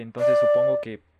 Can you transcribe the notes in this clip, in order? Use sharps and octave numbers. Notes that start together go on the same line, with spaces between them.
D5